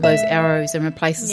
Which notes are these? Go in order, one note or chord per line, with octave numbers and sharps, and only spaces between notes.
E5